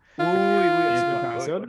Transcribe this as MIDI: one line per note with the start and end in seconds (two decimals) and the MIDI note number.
0.20 1.46 65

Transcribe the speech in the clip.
Oui, oui, oui, absolument.